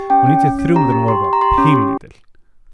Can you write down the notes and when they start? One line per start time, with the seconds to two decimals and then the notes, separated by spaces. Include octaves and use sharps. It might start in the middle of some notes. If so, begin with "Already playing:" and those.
Already playing: G4
0.10 C#4 G5
0.26 C#4
0.43 C#4
0.59 C#4
0.76 G4 A#5
0.92 G4
1.08 G4 C6
1.24 G4
1.33 A#5
1.41 G4 C6
1.58 C#4
1.74 G4